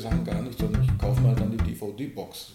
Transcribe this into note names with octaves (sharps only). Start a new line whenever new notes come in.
E3
E3
E3
C3
G2
C3
C3
G2
E2